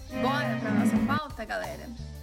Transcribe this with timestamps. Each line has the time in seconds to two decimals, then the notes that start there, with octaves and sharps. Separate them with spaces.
0.11 C3 A#3 C4 D#5
0.62 A2 F#3 G#3 A#3 B3 C#4